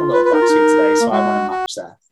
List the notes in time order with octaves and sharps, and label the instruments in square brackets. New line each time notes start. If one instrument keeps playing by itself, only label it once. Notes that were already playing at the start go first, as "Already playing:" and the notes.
Already playing: [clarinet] F4
[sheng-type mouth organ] B4
B4
[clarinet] D#4 [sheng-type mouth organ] A#4
[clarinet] F4
D#4
A#3
[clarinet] G#3 [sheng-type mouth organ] F#4
[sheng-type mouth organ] F#4